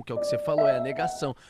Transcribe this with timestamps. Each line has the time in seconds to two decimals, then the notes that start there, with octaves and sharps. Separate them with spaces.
0.16 D5
0.58 E5
0.98 F#5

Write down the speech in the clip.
que é o que você falou, é a negação.